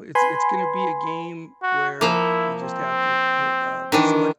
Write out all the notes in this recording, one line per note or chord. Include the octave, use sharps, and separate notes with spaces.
B4 G#5 B5 C6
F#4
F3 A#3 E4
C4
D#3 E3 D4